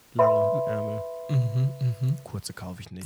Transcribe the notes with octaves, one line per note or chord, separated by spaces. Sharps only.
B4 E5 B5 C6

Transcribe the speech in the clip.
Lange Ärmel. mhm, mhm. Kurze kaufe ich nicht.